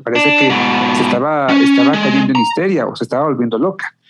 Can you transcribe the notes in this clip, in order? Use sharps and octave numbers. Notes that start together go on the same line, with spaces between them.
D4
G#2 B2
C#4
G#3
A#5